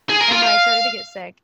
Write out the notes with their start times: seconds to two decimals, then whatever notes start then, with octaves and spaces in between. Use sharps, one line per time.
0.09 G#4
0.21 A#4
0.32 F4
0.43 F5